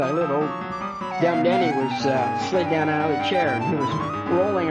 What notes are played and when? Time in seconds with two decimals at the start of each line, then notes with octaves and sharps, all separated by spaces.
0.01 F3 D#6
0.14 E6
0.21 F3
0.28 D#6
0.41 F#3 D6
0.51 C#6
0.61 F#3
0.71 D6
0.81 G3 D#6
0.91 D6
1.01 F#3 B5
1.11 F#5
1.21 C3 E5
1.31 B2 F5
1.47 B2
1.50 F5
1.61 C3 F#5
1.71 G#5
1.81 B2 A#5
1.91 G5
2.00 A#2 G#5
2.14 G#2
2.41 F#2 G5
2.53 G2 G#5
2.66 G5
2.81 G2
3.00 G2
3.09 F#5
3.19 G2 G5
3.33 G5
3.39 A2
3.46 G5
3.60 A5
3.67 A#2
3.78 A2 B5
3.89 G#2 C6
4.00 G2 C#6
4.09 G#2 D#6
4.26 F#2
4.29 D#6